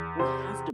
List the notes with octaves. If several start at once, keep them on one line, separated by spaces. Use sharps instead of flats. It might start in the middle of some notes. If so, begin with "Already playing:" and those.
Already playing: E2
C3 C5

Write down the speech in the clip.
we have to